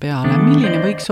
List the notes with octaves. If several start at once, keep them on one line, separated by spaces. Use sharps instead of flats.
D#3 A3 B3 D4 A4
C5 D5 D#5